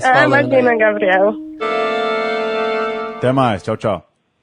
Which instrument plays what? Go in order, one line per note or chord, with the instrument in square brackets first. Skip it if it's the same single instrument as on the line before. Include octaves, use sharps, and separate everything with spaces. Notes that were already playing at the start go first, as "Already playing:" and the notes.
[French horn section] D#4
[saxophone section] F2 A3 A#3 D4 A4 F5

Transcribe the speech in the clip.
se ah, falando. Imagina, aí. Gabriel. Até mais. Tchau, tchau.